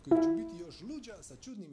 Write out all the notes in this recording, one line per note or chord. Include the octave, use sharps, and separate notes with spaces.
E4